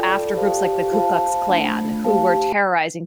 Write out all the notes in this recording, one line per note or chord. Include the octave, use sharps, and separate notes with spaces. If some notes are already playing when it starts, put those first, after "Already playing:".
Already playing: F4 A4 D5 G5
G4 C5 F5 A5
F4 C5 F5 A5
A3 D4 F4
G4 C5 F5 A5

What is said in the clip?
after groups like the Ku Klux Klan who were terrorizing